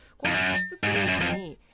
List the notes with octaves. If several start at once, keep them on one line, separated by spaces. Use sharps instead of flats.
F2
F#2
G#2
G2
F#2
F2